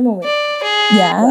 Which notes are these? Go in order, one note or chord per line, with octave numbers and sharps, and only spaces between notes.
D5
G#4